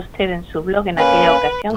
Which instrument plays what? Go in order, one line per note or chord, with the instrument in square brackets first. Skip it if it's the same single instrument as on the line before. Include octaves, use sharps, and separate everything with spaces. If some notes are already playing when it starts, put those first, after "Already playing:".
[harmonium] A#3 C#4 [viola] B4